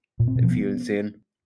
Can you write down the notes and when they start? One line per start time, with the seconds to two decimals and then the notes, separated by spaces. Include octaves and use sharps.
0.20 A#2
0.27 C4
0.35 B2
0.43 F3
0.51 B3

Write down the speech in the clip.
in vielen Szenen.